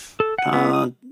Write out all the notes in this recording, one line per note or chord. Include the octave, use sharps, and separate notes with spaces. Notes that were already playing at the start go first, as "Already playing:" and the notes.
A4
F#5
B3
D#6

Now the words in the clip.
它